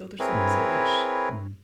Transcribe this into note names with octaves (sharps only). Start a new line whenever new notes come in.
C4 E4 G#4 A#4 B4 C#5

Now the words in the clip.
oder so, Mhm. so ist. Mhm.